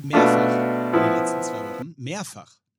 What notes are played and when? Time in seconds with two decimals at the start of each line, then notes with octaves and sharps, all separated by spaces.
0.13 B2 A3 D4 F4
0.93 F3 B3 E4